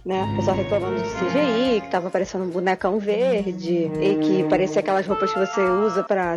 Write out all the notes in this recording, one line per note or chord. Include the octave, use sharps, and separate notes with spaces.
G#1 C#2 G2 A#5
C#5
F#3 A3 A#4
C3 F3 C#4 F4
F#3
D#3
A4
F5
A#3
E5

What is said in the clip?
né? O pessoal reclamando do CGI, que tava parecendo um bonecão verde, e que parecia aquelas roupas que você usa para